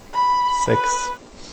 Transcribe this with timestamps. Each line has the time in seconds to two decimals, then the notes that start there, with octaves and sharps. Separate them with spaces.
0.13 B5
0.69 B4